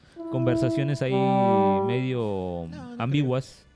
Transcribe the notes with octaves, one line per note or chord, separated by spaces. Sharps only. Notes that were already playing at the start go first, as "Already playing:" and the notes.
E4
G3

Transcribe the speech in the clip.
conversaciones ahí medio No, no ambiguas.